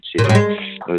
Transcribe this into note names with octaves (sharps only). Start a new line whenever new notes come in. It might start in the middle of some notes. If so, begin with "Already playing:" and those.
A#2
C#3
A2
G#3